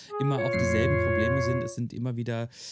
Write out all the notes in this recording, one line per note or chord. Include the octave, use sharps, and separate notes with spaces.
G#4
F4 C#5
F2 A2 C7